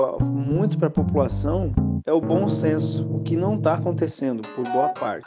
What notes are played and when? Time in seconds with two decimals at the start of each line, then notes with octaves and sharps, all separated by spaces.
0.20 B2 C#4
0.51 D3 E3
0.97 F2 G#2 F3 G3
1.30 G1 G2
1.77 F2 D3 G#3 C4
2.23 A2 C3 D#3
4.43 G#3 D4
4.65 A#3 F#4 F#5
4.95 D#3 G3 C4 C#4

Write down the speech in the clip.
muito para a população é o bom senso, o que não está acontecendo por boa parte.